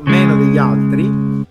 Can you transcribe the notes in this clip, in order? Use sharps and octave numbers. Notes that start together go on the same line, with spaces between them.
C#3 G#3